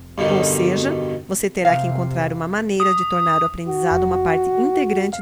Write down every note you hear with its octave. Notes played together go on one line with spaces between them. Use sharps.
G2 B2 D3 D#3
C3 F5
D#6
F#4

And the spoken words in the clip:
Ou seja, você terá que encontrar uma maneira de tornar o aprendizado uma parte integrante